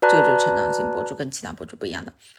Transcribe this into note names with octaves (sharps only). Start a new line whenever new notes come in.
F#4 B4 D5 A5 A#5 F#6